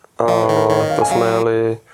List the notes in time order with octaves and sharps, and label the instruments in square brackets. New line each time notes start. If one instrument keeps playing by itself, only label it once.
[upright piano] F5
[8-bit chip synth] F3 [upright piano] D#5
[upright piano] B4
[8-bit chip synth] D#3
[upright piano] A#4
[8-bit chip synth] D#3 [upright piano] C#5
[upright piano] D#5
F5
G#5
[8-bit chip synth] F#3 [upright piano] F5